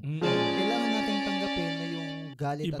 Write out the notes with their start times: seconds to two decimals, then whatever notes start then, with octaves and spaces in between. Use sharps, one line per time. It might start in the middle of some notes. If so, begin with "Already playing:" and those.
0.21 F3 G#3 C#4 D5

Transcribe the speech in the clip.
Mm-mm. Kailangan nating tanggapin na yung galit Iba.